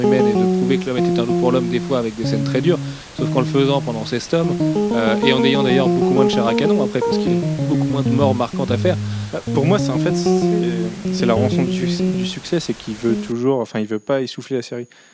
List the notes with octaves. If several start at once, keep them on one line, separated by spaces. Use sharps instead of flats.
G#3 G#4
G#3 G#4
F#3 F#4
F3 F4
F3 F4
C#3 C#4
D#3 D#4
F3 F4
D#3 D#4
G#3 G#4
A#3 A#4
G#3 G#4
A#3 A#4
A#3 A#4
G#3 G#4
F#3 F#4
F3 F4
F#3 F#4
G#3 G#4
G#3 G#4
A#3 A#4
G#3 G#4
A#4
G#3 G#4
F3 F4
D#3 D#4
C#3 C#4
C#3 C#4
C3 C4
A#2 A#3
G#2 G#3
F#3
G#2 G#3
A#2 A#3
C3 C4
C#3 C#4
D#3 D#4
F3 F4
F#3 F#4
F3 F4
F#3
F#3
G#2 G#3
F3
F#3
F3
F#3
F#3
G#3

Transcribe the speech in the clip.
humaines et de prouver que l'homme était un loup pour l'homme, des fois avec des scènes très dures. Sauf qu'en le faisant pendant 16 tomes, euh, et en ayant d'ailleurs beaucoup moins de chair à canon après, parce qu'il a beaucoup moins de morts marquantes à faire. Bah, Pour moi, c'est en fait c'est c'est la rançon du succès, du succès, c'est qu'il veut toujours, enfin, il veut pas essouffler la série.